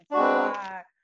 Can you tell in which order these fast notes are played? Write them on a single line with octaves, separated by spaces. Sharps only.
D4 F#4 G#3 C4 B4